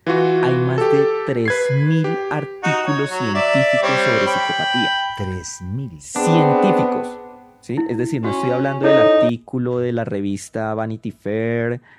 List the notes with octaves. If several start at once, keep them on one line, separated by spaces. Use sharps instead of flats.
E3 F4 F#4
G4 A4
B4 G#6 C7
G4
D#4 F#4
C#5
F#3
D5 E5
G3 C4 C#5
G5 B5
B3 C4 D4 G#4
E4
C#4 F#4
D#4 E4 A4 C#5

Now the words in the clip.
hay más de 3.000 artículos científicos sobre psicopatía. 3.000. Científicos, ¿sí? Es decir, no estoy hablando del artículo de la revista Vanity Fair